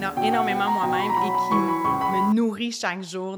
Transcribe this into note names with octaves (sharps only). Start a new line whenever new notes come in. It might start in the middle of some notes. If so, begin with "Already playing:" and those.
Already playing: E2 D3
B2 G5
F#5
B3 G5
A#5
B2 G5
C#6
B5
A#5
F#3 B5
B5
E3 C#6
B5
C#2 C#6
B5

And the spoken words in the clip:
énormément moi-même et qui me nourrit chaque jour.